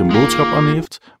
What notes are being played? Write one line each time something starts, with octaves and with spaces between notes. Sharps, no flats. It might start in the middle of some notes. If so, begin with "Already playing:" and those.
Already playing: D#3 F4 G#4
G#3
A#3